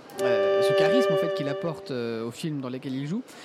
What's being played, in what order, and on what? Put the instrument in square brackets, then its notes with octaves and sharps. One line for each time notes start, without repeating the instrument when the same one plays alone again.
[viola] G4 D5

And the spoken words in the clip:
euh, ce charisme en fait qu'il apporte euh, aux films dans lesquels il joue,